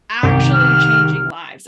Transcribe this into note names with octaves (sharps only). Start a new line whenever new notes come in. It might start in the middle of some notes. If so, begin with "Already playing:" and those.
C2 D#3 G4
F6